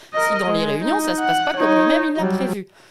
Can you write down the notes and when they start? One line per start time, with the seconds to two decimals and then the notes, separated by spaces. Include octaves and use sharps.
0.14 A#4 D#5
0.46 G#3
0.84 D#4
1.20 F#5
1.57 D#4 C#5
2.18 F#3 G3